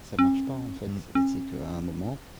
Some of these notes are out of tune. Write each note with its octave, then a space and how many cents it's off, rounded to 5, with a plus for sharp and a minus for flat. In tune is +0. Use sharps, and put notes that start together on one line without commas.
C#4 -45
C#4 -40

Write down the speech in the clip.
Ça marche pas en fait. Mm. C'est qu'à un moment,